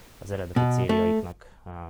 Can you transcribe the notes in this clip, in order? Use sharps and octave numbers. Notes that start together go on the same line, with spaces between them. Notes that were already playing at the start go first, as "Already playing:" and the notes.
B2
A3